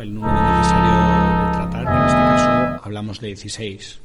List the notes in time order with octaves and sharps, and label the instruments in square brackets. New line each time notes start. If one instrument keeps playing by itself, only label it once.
[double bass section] C#2 F3 [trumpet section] D#4 A4
[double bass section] F1 D3 B3 [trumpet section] D#5 E5 G#5